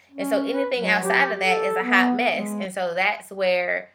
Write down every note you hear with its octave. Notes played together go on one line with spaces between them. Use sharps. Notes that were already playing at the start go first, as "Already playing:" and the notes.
C#4
B4
F#3
G4
A4
B3
G#3